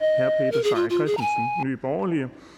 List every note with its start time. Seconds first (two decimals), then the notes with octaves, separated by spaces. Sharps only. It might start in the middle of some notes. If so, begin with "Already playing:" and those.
Already playing: D#5
0.52 A#4
0.64 G#4
0.75 F4
0.90 F4
1.06 G#4
1.17 A#5
1.21 G#5